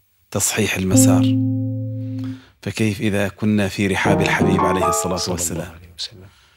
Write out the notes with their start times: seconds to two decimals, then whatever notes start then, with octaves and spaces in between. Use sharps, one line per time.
0.92 A2 C4
4.05 B1 D#3 E3 A#4 D#5 A5
4.40 D#3 F3 F#3 G#3 A#3
4.59 D4 F#4 A5 C6 C#6
4.80 A4 E5 G#5 D6 D#6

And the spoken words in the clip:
تصحيح المسار. فكيف إذا كنا في رحاب الحبيب عليه الصلاة صلى الله والسلام؟ عليه وسلم.